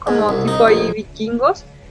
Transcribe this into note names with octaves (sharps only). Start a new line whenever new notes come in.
G#2
C2
D#4
A#1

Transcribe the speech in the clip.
Como tipo ahí vikingos.